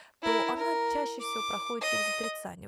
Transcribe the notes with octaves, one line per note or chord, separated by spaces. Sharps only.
E4 A#4
A#4
D6
D#5 D#6